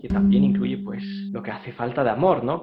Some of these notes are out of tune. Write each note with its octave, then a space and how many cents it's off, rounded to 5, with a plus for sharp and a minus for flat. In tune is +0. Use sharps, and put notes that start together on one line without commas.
G3 +20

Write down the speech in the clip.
que también incluye pues lo que hace falta de amor, ¿no?